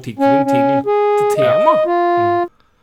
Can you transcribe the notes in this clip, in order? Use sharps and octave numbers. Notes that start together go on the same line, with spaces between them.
C#4
C#4
G#4
D#5
F4